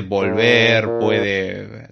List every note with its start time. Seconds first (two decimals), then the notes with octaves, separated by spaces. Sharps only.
0.21 A2
0.87 A#2